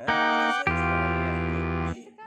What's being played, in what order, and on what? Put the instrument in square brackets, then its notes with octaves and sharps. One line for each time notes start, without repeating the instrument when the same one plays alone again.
[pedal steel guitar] A#3 D#4 [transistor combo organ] F#5 G5 D6
[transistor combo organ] E2 [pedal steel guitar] F4 G4